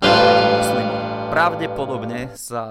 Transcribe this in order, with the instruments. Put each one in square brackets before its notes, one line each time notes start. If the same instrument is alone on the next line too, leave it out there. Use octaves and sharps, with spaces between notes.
[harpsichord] A1 G2 F4 B4 C5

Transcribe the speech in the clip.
aj proti moslimom. Pravdepodobne sa